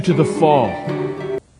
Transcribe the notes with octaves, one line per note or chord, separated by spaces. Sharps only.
G3 G#3 D4 F#4 G#4
G3 D4 F4
E5 A#5
D5 G5
D3 F#3 G3 D4 F#4 G4
G4 E5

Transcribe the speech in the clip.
to the fall.